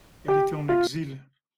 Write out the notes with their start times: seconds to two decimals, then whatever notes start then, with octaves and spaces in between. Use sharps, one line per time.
0.28 G4
0.69 F4